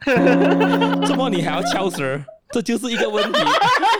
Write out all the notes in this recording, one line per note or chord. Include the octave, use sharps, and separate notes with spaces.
F3 C#4